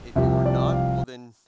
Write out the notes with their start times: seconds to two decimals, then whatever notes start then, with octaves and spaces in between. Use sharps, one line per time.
0.16 C2 C3 F3 E5
0.46 D5
0.74 F5